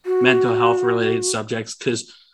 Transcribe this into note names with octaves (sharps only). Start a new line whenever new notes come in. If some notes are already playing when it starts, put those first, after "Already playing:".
F#4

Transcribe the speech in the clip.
mental health related subjects because